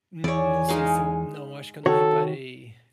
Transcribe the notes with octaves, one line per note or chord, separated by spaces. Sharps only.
E2 C#5 D5 G#5
G#3 D#4 F5
D#3 F#4 A4 C#5